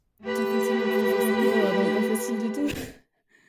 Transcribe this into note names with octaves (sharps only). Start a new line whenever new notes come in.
A3 G4 B4